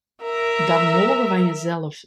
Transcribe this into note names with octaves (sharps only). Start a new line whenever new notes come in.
A#4 E5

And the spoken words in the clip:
dat mogen van jezelf,